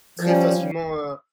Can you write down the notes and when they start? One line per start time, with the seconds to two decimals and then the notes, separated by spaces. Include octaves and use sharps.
0.19 F3
0.23 G3
0.27 C#4